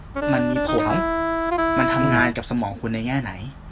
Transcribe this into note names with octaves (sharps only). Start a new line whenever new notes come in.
C#4
D4
D4
D#4
D#4
E4
F4
E4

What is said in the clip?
มันมีผลมันทำงานกับสมองคุณในแง่ไหน